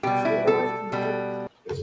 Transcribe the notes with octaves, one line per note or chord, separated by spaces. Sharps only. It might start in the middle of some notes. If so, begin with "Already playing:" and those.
B2 G3 G4
E4
A4
B2 G3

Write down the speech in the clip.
It's still. It's